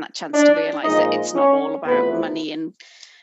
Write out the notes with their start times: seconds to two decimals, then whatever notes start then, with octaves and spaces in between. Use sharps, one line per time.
0.33 D4 D5
0.83 A#2 F3 G#3 D#4 D#5
1.34 C#4 C#5
1.85 E2 C3 F3 A3 B3 B4